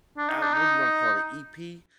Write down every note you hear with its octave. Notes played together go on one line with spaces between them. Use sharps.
D4
D#4
D4
D#4